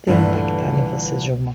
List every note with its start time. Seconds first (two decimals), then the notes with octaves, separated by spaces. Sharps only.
0.07 G2 A#2 D3 E3 A3